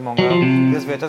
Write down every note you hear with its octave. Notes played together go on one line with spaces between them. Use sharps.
F#3
F3
C3